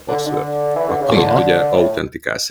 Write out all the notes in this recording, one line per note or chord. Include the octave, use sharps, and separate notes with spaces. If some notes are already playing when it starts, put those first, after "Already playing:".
D3
D3
E3
D3
C#3
D3
A2